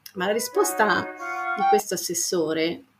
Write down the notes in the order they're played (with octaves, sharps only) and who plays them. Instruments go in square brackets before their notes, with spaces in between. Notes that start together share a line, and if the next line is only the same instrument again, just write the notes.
[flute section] B4
D#4 F#4 C#5
F4 F#5 C#6
[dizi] G5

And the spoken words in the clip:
Ma la risposta di questo assessore